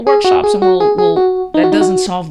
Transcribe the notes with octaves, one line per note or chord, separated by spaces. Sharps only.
G#4
F#4
G#4
F#4
G#4
G#4
F#4
D#4
F#4
D#4
F#4